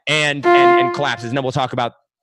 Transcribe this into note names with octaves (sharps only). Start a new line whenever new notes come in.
F4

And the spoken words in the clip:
and and and collapses? And then we'll talk about